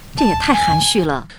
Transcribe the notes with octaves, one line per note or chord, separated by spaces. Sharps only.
A5
G#5